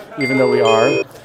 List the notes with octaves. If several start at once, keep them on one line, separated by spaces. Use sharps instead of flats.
C7
G#4 A#5
A4 D5
D#7 G7
E4 G4 B4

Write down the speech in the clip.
even though we are.